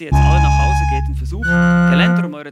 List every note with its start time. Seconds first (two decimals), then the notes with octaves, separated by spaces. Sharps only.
0.12 C#2 G#5
1.42 F3 F#6